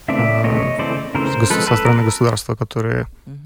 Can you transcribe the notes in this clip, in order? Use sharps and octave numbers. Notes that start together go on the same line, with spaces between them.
C#3 E3 A3 C4 D5 E5
C#3 E3 A3 C4 C#5 D#5
C#3 E3 A3 C4 C5 D5
C#3 E3 A3 C4 A#4 C5
F3 G#3 C4 A4 B4
A4 B4
A#4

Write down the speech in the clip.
э, со стороны государства, которые угу.